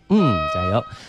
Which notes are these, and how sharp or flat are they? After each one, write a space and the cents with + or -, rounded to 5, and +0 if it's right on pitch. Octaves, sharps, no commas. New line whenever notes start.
D#5 +35